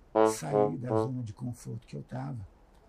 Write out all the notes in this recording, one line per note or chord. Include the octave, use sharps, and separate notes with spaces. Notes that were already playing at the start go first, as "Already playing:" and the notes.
A2
G#2
A2